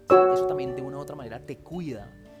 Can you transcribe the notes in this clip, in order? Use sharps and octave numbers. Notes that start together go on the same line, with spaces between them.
F#4 C#5 E6